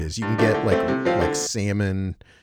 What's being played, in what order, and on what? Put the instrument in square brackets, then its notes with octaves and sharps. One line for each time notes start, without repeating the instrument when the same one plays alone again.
[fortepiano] G2
D3 F3 A3 D4
D3
A3 C4
C3
F3 C4 F4
D3